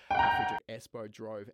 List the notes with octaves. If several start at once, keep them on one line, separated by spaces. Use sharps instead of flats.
F#5 G5 A#5 G6